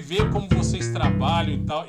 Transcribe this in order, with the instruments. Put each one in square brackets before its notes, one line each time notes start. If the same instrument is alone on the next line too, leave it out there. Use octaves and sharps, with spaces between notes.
[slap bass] E1 C#2
D2 A2 C3 E3
A#2
B1 G2 E3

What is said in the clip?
ver como vocês trabalham e tal.